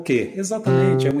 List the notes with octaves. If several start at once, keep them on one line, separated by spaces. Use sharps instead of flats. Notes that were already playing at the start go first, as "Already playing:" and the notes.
C3